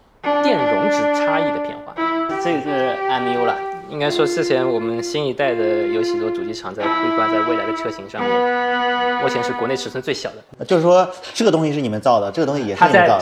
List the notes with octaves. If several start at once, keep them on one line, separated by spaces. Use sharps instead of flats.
D4
D4
E4
G4
G4
F4
F4
E4
B3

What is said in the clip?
电容值差异的变化。这个就是 MU 了，应该说之前我们新一代的有许多主机厂在规划在未来的车型上面，目前是国内尺寸最小的，就是说，这个东西是你们造的，这个东西也是你们造的。